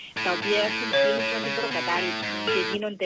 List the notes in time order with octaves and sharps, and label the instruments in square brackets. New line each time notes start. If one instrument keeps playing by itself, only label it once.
[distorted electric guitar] A2
A2
G#2
A2
[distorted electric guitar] C#3 [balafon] C#5
[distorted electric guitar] A2
C#3
B2
A2
G#2
[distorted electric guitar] A2 [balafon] A4